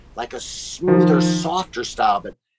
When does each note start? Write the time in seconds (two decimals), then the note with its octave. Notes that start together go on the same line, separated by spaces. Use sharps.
0.88 D#3 F3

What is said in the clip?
like a smoother, softer style, but